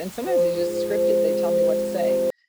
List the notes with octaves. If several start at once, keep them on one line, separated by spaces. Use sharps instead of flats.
F3
F3
G#2
G#2
F3
C4
G#3
C3
F3
F3
C3
F3
C3